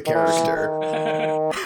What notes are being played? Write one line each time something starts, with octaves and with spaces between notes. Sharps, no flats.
D#3
E3
D#3